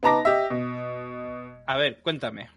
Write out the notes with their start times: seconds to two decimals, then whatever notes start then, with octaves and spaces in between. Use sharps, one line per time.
0.03 B3 D#4 A5 A#5 D6 A#6
0.25 G4 D#5 E5
0.50 B2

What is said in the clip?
A ver, cuéntame.